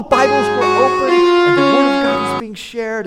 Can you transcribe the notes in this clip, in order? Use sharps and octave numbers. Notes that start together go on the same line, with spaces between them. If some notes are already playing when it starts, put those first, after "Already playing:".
G#2 F#3 G#4
F#4
F4
C#4
G#2 D#3 F#3 B3